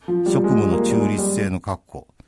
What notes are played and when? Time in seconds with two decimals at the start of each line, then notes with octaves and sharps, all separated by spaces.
0.08 F3
0.26 G3
0.44 G#3
0.72 A#3
0.90 G3
1.00 G#3
1.18 G3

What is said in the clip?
職務の中立性の確保、